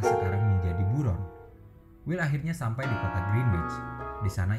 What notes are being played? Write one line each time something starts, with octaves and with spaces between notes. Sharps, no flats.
F#4 A4 A#4 F5 G5 G#5
F3 C#4 D4 A#4 E5
B2 C#6 D#6
G#4 D#5 E5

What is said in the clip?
sekarang menjadi buron. Will akhirnya sampai di kota Greenwich. Di sana